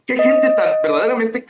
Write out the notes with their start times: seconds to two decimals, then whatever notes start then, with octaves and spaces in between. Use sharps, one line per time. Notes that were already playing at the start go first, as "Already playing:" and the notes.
0.19 D#5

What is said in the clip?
¿Qué gente tan verdaderamente